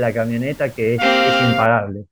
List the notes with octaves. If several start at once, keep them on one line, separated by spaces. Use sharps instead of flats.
A#3 C4 G4 F5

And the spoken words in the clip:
la camioneta que es, es impagable.